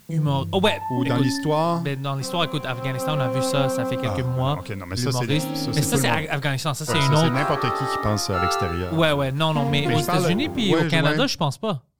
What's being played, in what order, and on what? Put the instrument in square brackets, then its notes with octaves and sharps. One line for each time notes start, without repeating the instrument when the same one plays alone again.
[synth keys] E3
G2
A5
C#4
A6
[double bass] F#3 C4
[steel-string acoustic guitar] D#2 D#3 A#3 C4 C#4
[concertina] E4 A#4 B4 D#5 F#5
F4 G4 G#4 C#5 E5 G5
C#4 D4 G4 A4 D#5
F4
G4 A4 F5 E6 F6
[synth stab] A#3
F2
F4
G2
F2
C2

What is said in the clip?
humor... Oh, ouais. ou dans l'histoire? Ben, dans l'histoire, écoute, Afghanistan, on a vu ça, ça fait quelques Ah, mois. ok, non, mais ça, c'est- mais ça, c'est le Ouais, c'est une ça, autre. n'importe qui qui pense à l'extérieur. Ouais, ouais, non, non, mais, Mais aux États-Unis puis ouais, au Canada, je pense pas.